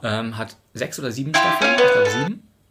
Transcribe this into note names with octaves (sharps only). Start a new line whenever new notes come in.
E4 F4 G4
C#4 F4
B3
A4